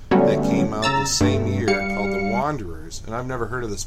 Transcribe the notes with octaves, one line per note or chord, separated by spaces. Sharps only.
D3 F#3 G3 A3 B3 C#4
C#3 A#5 E6 A6
G2 A3
G3 F5 C#7